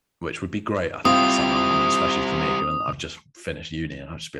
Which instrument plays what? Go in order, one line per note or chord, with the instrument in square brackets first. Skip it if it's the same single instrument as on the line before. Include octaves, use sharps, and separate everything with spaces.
[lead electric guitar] G3 E4 [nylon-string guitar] C4 F4 [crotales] D#6